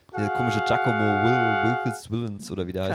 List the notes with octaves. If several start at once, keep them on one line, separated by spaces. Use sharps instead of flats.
F#4 G#4 F5 F#5